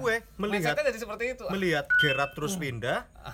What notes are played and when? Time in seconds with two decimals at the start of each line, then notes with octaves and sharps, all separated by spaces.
1.90 F#6
1.99 G7
2.09 E7